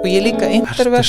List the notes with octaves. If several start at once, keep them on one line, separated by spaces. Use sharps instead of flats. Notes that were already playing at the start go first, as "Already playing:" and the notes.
Already playing: D4 G#4 B4 E5
B3
A3 C#4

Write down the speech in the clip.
Og ég líka Ertu introvert.